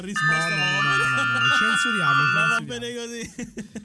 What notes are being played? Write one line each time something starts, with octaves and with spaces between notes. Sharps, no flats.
D#6 G6 A6
D7
D#7
F7
F#7
D6 F6
D#6 F#6 F7
D6 F6
E7
E7